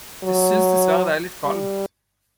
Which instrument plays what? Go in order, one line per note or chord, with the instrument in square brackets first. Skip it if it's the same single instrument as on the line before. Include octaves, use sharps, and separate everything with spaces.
[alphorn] F#3
G3